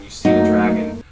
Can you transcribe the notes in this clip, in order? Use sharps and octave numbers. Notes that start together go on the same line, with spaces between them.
F#2 F#3 A3 A#3 D#4